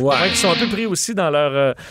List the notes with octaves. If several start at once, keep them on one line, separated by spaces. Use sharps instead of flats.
A#3 C4